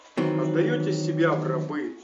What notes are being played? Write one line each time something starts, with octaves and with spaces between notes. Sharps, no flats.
D#3 E3 F#3 C4